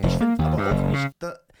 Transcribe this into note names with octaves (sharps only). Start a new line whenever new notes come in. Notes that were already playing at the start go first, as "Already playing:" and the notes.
F1
A#3
D#2
G2
F#1
C#3